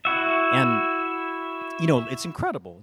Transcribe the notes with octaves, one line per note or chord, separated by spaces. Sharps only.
E4 F#4 E5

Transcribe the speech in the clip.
and you know, it's incredible.